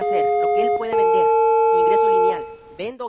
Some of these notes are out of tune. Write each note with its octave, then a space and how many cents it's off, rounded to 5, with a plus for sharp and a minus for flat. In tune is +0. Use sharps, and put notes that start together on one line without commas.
G#4 +0 F5 +25
A#4 -40 A5 -35